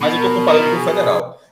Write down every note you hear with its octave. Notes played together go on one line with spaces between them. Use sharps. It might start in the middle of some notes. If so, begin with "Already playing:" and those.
Already playing: B2
A#4
B2 A#4
G#4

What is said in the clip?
Mas eu estou comparando com o federal.